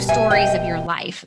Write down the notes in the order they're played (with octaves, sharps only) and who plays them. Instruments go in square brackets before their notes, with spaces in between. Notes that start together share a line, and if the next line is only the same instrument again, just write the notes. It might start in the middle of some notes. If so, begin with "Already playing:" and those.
Already playing: [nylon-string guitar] B2 G3 A#3
E5 G#5
D#5 G5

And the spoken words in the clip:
stories of your life